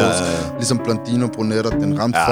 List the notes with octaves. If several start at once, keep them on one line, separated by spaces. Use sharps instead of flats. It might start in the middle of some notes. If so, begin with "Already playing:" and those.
Already playing: C#3 C4
C#4
D4
C#4
C#4
E4
D#4
D3 D4